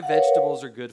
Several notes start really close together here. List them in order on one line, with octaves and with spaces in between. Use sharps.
F#5 F5 A#4 C#5 B4